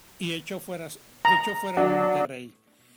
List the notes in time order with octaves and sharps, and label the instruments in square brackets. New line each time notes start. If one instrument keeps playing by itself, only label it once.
[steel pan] A#5
[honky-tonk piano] F#3 D4 D5